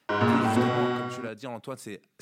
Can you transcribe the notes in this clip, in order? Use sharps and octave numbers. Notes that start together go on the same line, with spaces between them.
G#2
A#2
G2
A2
B2